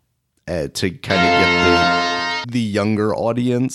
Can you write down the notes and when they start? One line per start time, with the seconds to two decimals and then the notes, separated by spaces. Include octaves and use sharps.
1.11 F2 D#4 F4 A4 F5 A#5